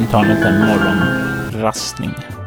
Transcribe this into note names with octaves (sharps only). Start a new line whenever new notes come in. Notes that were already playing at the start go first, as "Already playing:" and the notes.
Already playing: C#2 G#3
E3 G6 A6
F#6 G#6
G#3 F6 G6
F6 G6
C3 F6 G6